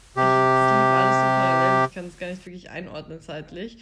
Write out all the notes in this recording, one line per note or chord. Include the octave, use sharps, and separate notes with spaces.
C3 G4